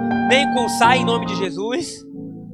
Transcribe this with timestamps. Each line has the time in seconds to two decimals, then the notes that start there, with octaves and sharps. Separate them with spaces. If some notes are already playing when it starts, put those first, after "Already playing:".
Already playing: A#2 G3 A#3 G5
0.11 G5
0.30 G5
0.57 A#5
0.84 A#2 F3 A#3
0.97 C6
1.11 A#5
1.26 D#6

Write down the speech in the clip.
nem com sai em nome de Jesus.